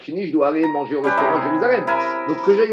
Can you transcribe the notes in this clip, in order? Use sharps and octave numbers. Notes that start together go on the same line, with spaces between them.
A#5
G3 C#4 G4 B4
C3 E4 G#4 A#5
E4 A#4 G#5 B5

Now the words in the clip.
chénique, je dois aller manger au restaurant à Jérusalem. Donc, que j'aille